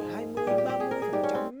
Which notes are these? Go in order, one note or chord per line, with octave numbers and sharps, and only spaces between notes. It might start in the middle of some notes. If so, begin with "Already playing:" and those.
Already playing: G#2 F3 G#3 G#4
G#4
A#2 G3 G4
G4
G4
G#4
A#4
G#4
G#2 G3 G4
C#4
C4